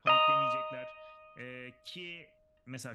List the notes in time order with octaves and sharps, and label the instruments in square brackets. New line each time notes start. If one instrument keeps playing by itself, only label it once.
[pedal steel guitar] D#5 A#5